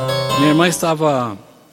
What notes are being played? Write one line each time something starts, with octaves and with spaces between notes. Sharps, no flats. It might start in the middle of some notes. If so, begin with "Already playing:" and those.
Already playing: C3
C#5
G3 C#4 C5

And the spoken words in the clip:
Minha irmã estava